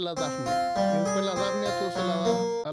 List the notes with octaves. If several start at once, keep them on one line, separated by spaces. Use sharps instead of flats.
C4
F4
G3
G#4
C4
F4
F#3
A#3